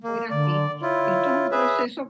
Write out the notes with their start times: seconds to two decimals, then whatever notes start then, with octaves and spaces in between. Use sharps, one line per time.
0.04 A#3
0.30 D3 D5
0.82 E4 F4 C#5
1.52 G#4 B4 E5